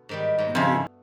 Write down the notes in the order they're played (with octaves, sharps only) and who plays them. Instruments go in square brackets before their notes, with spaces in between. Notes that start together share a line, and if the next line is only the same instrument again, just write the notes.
[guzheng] G#2 D#3 G3
G#2 F#3
[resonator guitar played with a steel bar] F2 C#3 [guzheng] E4